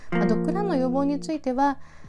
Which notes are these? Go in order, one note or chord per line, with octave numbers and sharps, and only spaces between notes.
F3 A#3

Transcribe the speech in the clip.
まあ、ドッグランの予防については、